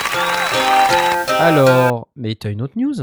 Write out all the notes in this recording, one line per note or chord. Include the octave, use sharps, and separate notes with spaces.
F3
C4 D#4 G4
F3
C4 D#4 G4
F3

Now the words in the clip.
Alors, mais t'as une autre news?